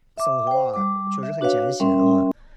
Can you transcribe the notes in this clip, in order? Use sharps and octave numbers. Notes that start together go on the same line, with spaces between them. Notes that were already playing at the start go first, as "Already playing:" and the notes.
E5 D6
C5 G5
G3 D6
E5
D4 F#4 B4 C#5 F5
G3 C#4 A#4 E5 C6